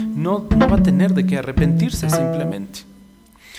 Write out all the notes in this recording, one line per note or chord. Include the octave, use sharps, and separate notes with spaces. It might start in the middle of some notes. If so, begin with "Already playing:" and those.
Already playing: A3
A3
C4
A3
F#3
E3
E3
D#3
E3